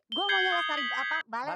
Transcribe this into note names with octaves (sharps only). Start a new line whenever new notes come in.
G7
G6 G#6 C7 C#7 F#7
D#6 G6
B6 F#7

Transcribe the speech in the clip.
Gue maunya les tari apa balet.